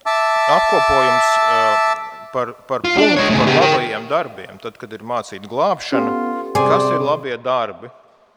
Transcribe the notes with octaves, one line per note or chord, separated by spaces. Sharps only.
E5 A5 D6 E6
F4
D4
G#3 C#5
A2 C#3
B3 G4
A#4 G5
B3 C#4 F4 G4 A4
C3 G#4 C5 D5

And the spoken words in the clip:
apkopojums par, par punktu par labajiem darbiem, tad, kad ir mācīta glābšana, kas ir labie darbi.